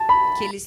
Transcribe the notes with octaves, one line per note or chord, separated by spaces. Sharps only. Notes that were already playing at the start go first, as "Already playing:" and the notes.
Already playing: A5
B5